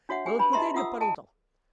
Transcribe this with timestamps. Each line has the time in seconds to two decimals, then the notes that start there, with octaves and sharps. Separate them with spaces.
0.09 D4 F#4 C#5 E5 F#5
0.26 G4 G#5
0.39 D4 B4 B5
0.53 D#4 G4 D#5 E5 A#5 C6
0.74 F4 E5 F#5 D#6 E6
1.00 D#5 G#5 A5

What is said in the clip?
D'un autre côté, il ne dure pas longtemps.